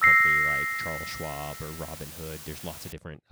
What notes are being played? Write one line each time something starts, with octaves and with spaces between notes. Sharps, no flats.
E6 A#6 C7